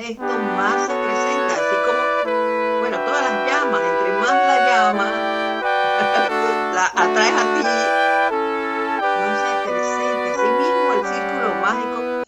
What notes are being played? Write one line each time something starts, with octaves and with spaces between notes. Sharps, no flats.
B3 D4 G4
B3 F#4 A4 C#5
E4 B4 D5
A3 E4 B4
D4 F#4 B4 E5 G5
E4 G4 B4
F#4 C#5 F#5
A3 E4 G4 D5 G5
F#4 B4 D5 G5
A3 D4 F#4 A4
A3 D4 F#4
E4 B4 D5 G5
C#4 E4 A4
D4 G4 B4 D5 G5
B3 F#4 B4 D5
C#4 F#4 B4
G3 C#4 G4 D5 F#5
B3 E4 B4